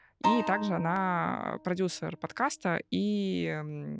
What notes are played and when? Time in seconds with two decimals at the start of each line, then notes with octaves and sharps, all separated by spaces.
0.24 D#4 A5 A#5 C6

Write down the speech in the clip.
И также она продюсер подкаста и